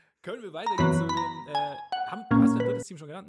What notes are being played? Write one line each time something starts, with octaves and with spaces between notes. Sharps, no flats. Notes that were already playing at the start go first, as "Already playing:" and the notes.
A#5
F#2 E3 B3 B5
B5
A#5
G#5
F#5
A#2 A#3 C#4
B4